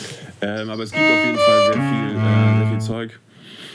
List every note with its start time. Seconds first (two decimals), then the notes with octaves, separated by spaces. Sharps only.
0.94 D#4
1.37 D5
1.76 C#3
2.13 A2